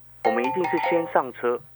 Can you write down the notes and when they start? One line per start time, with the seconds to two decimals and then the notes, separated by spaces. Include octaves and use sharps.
0.25 C5 F5 G5
0.44 A5
0.64 G5 A#5
0.77 A5
0.83 C5 F5 G5 A#5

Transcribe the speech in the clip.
我们一定是先上车，